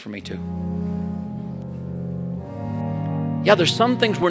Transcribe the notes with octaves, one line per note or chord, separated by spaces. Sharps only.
F2 C#3 F3 G#3
E2 C3 F3
G#2 D#3 G3 A#3 C#4
B2 F#3 A#3